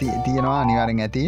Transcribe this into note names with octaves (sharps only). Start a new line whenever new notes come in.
F#5
C#6
B5
A5
G5